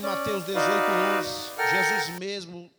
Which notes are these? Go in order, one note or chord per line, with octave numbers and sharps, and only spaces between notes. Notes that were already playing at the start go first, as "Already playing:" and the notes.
C#4 D5
D#4 F#4 B4 D5 F5
A4 A#4 F#5 G5 F6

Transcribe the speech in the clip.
Mateus 18, 11, Jesus mesmo